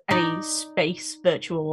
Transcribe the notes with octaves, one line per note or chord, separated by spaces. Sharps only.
D#4 D5